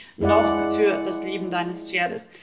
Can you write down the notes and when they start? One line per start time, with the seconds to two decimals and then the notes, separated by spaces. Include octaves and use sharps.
0.21 G#3 E4 D5 F#5